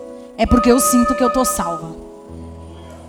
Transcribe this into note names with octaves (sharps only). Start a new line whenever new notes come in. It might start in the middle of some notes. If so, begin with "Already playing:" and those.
D5 D#6